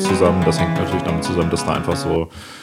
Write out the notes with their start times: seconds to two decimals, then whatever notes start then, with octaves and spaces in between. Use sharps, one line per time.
0.05 G#3 B3 C4
0.26 C#3
0.42 E3
0.58 E3
0.76 C#3
0.91 B3
1.08 G#3
1.25 B3
1.41 C#3
1.58 B3
1.75 C#3
1.91 C#3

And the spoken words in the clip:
zusammen. Mhm. Das hängt natürlich damit zusammen, dass da einfach so